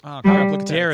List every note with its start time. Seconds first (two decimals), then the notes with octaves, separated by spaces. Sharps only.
0.24 G3